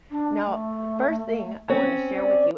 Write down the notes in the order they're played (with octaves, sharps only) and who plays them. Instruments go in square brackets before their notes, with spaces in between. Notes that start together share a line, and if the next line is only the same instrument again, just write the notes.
[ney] D4
A3
[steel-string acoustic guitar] C4 C#4
[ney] D5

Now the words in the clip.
Now, first thing I want to share with you,